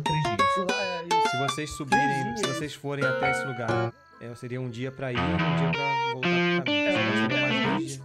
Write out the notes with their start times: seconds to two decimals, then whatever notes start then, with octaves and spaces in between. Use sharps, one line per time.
0.06 A#5
0.25 F4
0.39 C#5
0.69 B4
1.11 A4
1.25 F5
1.48 D6
1.92 G#5
2.43 D5
3.01 A#3 C4 A#4 F6 F#6
3.23 F#5 C#7
3.68 A#2 F#3 F#4
5.17 F2
5.39 E2
5.75 A#4
6.25 F3
6.68 D4
6.95 A2
7.31 D4
7.50 A3
7.64 C2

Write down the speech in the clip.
três dias. Pro la- é isso. Se vocês subirem, se vocês forem até esse lugar, é, seria um dia pra ir e um dia pra voltar pro caminho. Então É você um, gastaria é mais um dois risco,